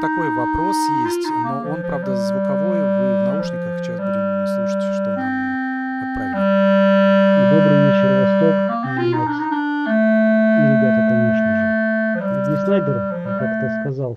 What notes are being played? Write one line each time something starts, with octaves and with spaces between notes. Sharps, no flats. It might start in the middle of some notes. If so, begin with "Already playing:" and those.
Already playing: D#4
F4
D#4
A#3
F3
F3
G3
G3
F3
G3
C4
G3
A#3
C4
F4
D#4
D4
D#4
D4
A3
F3
G3
F3
G3
A3